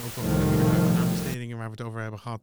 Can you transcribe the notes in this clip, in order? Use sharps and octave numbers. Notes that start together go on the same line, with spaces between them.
C2 A2 D#3 F3